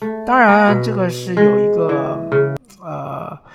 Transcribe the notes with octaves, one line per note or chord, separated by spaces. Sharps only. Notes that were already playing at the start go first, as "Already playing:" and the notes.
A3
A#3
B2
G#3
E3
C#3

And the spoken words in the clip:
当然，这个是有一个，呃，